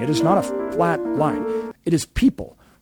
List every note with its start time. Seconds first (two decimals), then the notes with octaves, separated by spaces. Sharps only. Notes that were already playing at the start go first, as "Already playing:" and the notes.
Already playing: A#3
0.11 E4
0.20 D4
0.30 C4
0.48 G4
0.59 E4
0.67 D4 G4
0.77 A4
0.86 G4
0.96 F4
1.05 A#3 E4
1.17 A3 C4
1.24 A#3 D4
1.43 A4